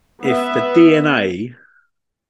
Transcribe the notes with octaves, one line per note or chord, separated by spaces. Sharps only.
B3 E5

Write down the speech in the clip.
if the DNA